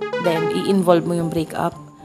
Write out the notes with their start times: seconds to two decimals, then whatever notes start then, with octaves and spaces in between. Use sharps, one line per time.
0.01 G#4
0.13 B4
0.24 A#4
0.36 G#4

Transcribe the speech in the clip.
then i-involve mo yung break up